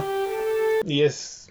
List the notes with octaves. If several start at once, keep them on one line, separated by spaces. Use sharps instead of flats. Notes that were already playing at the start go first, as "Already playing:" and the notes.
Already playing: G4
A4